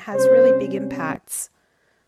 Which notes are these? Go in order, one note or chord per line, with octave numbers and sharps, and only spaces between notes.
C3 G3 C#4 C5